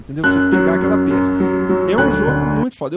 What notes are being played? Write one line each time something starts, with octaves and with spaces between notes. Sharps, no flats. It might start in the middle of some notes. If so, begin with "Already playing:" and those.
F#2 F#6
F#3
F#2
F#2
F#3
F#3
D2 F#6
D3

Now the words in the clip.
entendeu? Pra você pegar aquela peça. É um jogo muito foda.